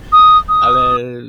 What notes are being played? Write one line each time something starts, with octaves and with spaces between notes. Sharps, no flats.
D#6
D#6